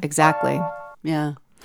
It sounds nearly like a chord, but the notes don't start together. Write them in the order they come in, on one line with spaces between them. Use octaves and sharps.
F5 C#6 D5 F6 A5